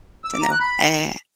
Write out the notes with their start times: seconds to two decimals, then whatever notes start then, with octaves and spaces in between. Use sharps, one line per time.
0.24 E6
0.33 D6
0.42 A#5
0.51 F#6
0.60 B5